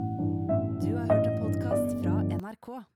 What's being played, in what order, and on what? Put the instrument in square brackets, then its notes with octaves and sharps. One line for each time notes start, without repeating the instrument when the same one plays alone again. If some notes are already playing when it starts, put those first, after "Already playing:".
Already playing: [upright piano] A1 G2 E3 F#5
G2 E3
A1 E5
G2 E3
A1 D#5
G2 E3
G1 D5
G2 D3 F3